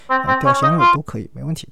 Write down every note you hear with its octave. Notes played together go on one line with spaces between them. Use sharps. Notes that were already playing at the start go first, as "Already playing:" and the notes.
C4
C4
C#4
D#4
F4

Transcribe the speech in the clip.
呃，调鲜味都可以，没问题。